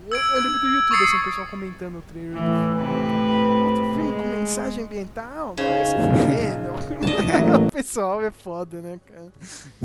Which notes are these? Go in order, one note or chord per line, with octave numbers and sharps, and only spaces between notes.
E6 G#6 D7
G#6
C#6 D#6 A6 C7 C#7
A2 E3
A2 C3 B4
G#3
C#3 D#4 C5 C#5
A#1
C#2 G#2 D5 D#5 A5
A1 F#3 A#3 E4